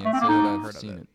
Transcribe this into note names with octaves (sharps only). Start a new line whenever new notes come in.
A3
C4
A#3
D#4